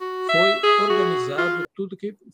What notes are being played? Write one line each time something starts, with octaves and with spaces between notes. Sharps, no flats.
F#4
E5
G#4
F#4
F4